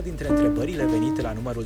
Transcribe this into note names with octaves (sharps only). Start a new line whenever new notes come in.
D4
D#4